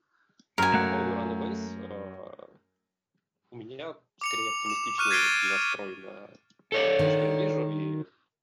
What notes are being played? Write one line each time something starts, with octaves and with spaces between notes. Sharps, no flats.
F#2 A#4 G#5
A3 F5 F#5
D6 C#7 F7
D6 E7
C#6 F6 F#6 D#7 E7
G#6 A6 B6 C7 D7 G7
F6
A4 C#5 D5
D#3